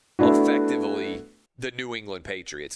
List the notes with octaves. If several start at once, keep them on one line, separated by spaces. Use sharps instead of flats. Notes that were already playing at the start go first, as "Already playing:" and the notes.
A3 B3 D4 E4 F#4